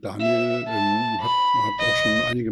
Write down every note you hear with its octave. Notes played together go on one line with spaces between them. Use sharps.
E5
A5
B5
D#5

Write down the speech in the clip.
Daniel ähm, hat, hat auch schon einige